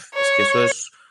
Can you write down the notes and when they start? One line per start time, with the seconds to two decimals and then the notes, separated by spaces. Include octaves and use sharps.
0.14 C#5